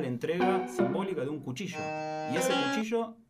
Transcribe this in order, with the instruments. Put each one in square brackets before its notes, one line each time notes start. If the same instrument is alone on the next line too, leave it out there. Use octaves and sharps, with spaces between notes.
[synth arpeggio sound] B3 F#4 F#5
G3 F4
[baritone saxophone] D#3
[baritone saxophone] C4 [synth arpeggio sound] B4
[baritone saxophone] C#4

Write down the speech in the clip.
la entrega simbólica de un cuchillo. Y ese cuchillo